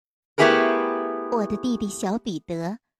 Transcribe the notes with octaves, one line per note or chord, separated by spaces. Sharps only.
A3 B3 E4 G4 G#4 A#4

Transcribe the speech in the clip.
我的弟弟小彼得。